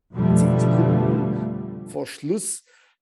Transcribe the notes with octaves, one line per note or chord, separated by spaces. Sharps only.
F2 B2 D3 F3 G3 A3